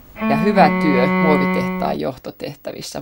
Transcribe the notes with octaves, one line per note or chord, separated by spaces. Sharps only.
A3
F#3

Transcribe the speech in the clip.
ja hyvä työ muovitehtaan johtotehtävissä.